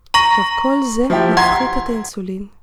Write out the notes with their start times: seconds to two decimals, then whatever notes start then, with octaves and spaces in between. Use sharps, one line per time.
0.14 A#5 C#6 A#6 F#7
1.10 F3 E4 G4
1.37 F#5 A#5 C6 G#6